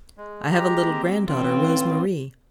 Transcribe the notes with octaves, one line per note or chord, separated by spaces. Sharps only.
G#3
G#3 G4 A#5
A#3 C4
A2 E3 C4 C#4 F4